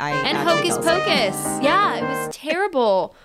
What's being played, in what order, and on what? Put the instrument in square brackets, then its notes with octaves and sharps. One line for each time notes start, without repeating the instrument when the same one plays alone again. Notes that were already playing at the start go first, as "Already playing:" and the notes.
[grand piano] D#3 [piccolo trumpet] C5
[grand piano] G3 A#3 F4 G#4
[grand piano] D#3 [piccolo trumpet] D5
[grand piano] G3 A#3 F4 G#4
[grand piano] D3 [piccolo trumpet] D#5
[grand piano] G#3 C4 D#4 G4
D3
G#3 C4 D#4 G4
[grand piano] D#3 [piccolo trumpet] D5
[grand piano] A#3 D4
[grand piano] D#3 [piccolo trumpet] C5